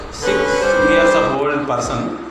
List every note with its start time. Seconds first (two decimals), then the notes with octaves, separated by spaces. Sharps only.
0.22 D3 C#4 B4
0.60 G3 C5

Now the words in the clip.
six years of old person